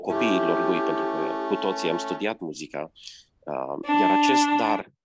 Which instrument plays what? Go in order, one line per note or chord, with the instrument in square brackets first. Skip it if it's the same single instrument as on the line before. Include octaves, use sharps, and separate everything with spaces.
[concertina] A3 C#4 [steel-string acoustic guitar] E4 [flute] G4
[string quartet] D4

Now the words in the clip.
copiilor lui, pentru că cu toții am studiat muzica, uh, iar acest dar